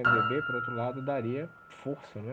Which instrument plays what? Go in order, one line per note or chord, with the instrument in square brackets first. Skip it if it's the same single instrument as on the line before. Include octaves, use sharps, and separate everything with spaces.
[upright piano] E6 F6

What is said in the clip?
MDB, por outro lado, daria força, não